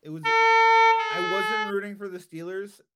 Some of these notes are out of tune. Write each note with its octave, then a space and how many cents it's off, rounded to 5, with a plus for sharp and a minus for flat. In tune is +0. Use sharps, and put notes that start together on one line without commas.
A4 +45
A4 -40